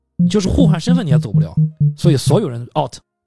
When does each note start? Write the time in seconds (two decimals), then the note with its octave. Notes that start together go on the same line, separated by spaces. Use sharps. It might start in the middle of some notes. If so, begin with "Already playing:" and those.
0.19 F3
0.60 F3
0.65 D#3
0.88 F3
1.11 D#3
1.34 D#3
1.57 D#3
1.81 D3
2.04 D3
2.27 C3